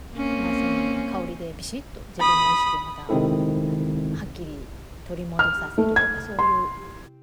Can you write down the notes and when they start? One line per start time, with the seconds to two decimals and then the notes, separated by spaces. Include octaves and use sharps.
0.14 A#3 C4 C#4
2.20 B5 D#6
3.09 C3 D#3 G#3 C4 E4 A4
5.39 F6
5.78 A3
5.96 G#6
6.39 C6